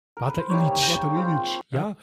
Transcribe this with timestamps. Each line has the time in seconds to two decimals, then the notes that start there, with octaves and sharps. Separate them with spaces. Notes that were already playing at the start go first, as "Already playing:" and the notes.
0.17 A#4
0.28 B4
0.39 C5
0.50 G3 A#3 D#4 C#5
0.82 G5
1.15 G#3 C4 F4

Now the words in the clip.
Bartler Illich. Bata Illich, ja, ja.